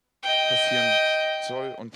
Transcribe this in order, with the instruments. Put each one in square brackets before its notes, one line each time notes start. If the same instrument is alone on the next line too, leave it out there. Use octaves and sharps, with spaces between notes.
[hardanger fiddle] D#5 G5